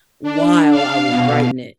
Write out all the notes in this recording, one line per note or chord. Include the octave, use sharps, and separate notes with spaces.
D4
F5
B2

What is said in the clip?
while I was writing it.